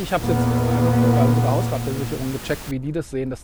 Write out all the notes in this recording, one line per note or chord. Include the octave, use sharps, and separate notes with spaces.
E2 A#2 A#3 B3